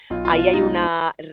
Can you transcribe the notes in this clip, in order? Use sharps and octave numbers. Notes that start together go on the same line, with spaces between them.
B1 F4
F4
B2
F4
G#3 D#4